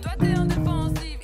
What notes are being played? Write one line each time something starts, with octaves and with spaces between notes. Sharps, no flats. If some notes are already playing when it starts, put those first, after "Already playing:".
B1 D3 F3
F1 A#1 D#3